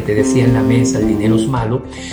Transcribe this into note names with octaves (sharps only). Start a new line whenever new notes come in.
C3
A2
G#2
A2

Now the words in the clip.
te decía en la mesa el dinero es malo,